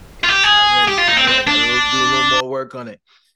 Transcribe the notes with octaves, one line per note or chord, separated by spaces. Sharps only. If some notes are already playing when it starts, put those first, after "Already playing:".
F4
G4
G#4
G4
F4
D#4
C4
C4
D4